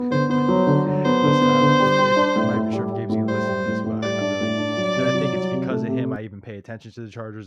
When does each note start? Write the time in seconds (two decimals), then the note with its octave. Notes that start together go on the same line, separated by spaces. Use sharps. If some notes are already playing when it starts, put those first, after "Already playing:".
Already playing: B3
0.12 D3 C5
0.30 B3 C5
0.48 F#3
0.67 D3
0.87 F#3
1.05 B3 C5
1.23 D3
1.41 B3
1.61 D3
1.80 G3
1.98 G3
2.16 D4
2.36 A2
2.54 A2
2.73 G3
2.91 G3
3.09 A2
3.28 G3 C5
3.47 G3
3.66 A2
3.84 A2
4.02 G3 D5
4.21 D4
4.41 A2
4.58 D4
4.77 F#3
4.96 C3
5.14 F#3
5.33 F#3
5.52 C3
5.70 A3
5.88 C3